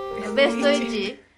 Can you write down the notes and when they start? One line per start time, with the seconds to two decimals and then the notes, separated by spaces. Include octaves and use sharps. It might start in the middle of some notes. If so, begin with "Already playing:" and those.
Already playing: G4 C5
0.11 A#4
0.27 A#4
0.36 A#3 A4
0.61 G4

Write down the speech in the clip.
ベストベスト 1?